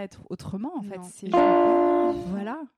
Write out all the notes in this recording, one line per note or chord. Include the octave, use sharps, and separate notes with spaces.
D4 F4